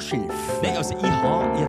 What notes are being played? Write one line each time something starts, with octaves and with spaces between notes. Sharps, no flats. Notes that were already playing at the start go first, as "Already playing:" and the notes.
Already playing: D2
D2 G4
D2 A4
D2 C5
D2 F#5
F#3
C3 A4
D2 C4
D2 A#3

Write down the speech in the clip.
Schiff. Nein, also ich habe ich hab